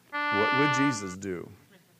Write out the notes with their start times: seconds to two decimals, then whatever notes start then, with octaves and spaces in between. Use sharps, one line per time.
0.14 D4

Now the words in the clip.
what would Jesus do?